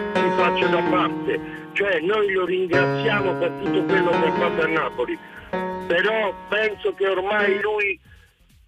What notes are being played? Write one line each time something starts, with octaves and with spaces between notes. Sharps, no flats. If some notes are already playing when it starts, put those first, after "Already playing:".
Already playing: F#3 G#3
F#3
F#3
F3
D#3
C#3
C#3
D#3
F3
F#3
G#3
F#3
G#3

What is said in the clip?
si faccia da parte. Cioè noi lo ringraziamo per tutto quello che ha fatto a Napoli, però penso che ormai lui